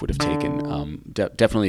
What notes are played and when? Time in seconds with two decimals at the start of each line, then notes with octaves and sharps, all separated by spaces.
0.09 C#3
0.20 D3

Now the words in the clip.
would have taken um, de- definitely